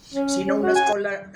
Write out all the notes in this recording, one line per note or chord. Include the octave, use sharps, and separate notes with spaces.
C#4
C#4
F#4
G#5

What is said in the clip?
sinó una escola